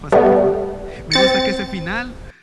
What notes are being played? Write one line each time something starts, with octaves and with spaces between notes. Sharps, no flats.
G3 A3 B3
C4 A6 C#7